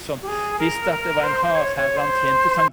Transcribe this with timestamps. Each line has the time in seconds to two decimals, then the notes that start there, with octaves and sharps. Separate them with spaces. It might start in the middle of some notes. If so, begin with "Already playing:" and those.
0.22 G4
0.27 G#4
0.58 A#4
0.91 A#4
1.23 C5
1.54 C#5
1.76 C#5
1.96 C5